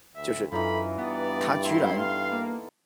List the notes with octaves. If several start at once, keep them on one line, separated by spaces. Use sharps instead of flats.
D2 E5
F#2 E3 D#4 F4 A4 B5
G2 B3 D5
B3 E4 A4 C6
F5
A#3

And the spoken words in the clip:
就是。他居然